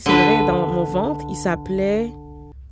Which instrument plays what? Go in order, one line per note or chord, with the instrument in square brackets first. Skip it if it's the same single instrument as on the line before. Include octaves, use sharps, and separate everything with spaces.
[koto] D3 B4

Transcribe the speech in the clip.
C'est vrai, dans mon ventre, il s'appelait